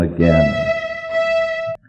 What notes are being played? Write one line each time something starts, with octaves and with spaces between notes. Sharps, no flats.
E5
E5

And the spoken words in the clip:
again.